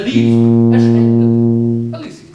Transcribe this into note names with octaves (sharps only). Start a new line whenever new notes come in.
A#2